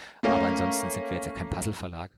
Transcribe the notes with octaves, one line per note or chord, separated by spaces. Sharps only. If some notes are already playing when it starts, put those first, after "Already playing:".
A3 A#3 C#4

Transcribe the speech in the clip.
aber ansonsten sind wir jetzt ja kein Puzzle-Verlag.